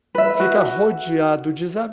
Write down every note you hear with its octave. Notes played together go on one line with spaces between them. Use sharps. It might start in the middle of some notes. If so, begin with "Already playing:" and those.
B4 E5
F#4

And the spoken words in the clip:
fica rodeado de,